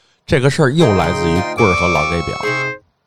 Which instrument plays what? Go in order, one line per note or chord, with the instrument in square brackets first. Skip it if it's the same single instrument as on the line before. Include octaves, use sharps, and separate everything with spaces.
[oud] E3 G#4 D#5 [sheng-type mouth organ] D#4 G5 C6
[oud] F#2 C#3 G#4
D2 F4 D#5
[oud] D3 C4 [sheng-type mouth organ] C#6 E6 [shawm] D6
[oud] F4 G4
[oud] C3 D#4 G#4 [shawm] C5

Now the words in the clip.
这个事儿又来自于棍儿和老 gay 表，